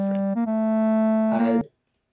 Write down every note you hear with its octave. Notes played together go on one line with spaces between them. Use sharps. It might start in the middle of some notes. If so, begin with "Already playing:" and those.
Already playing: G3
A#3
A3
A#3